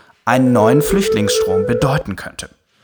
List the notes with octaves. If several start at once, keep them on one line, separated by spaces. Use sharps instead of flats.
C5
B4
A4
G4
A4
B4
A4
A4
B4
C5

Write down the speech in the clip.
einen neuen Flüchtlingsstrom bedeuten könnte.